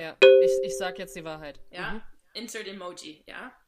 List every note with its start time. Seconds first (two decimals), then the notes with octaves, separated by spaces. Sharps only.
0.22 G4 C5